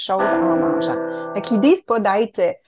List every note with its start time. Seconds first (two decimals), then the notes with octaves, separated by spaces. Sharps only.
0.19 C3 E3 D4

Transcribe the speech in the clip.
choses en mangeant. Fait que l'idée, c'est pas d'être euh,